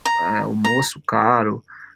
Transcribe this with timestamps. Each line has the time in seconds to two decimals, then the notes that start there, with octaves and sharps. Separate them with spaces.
0.05 A#5
0.64 A#5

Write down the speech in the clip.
é, almoço caro,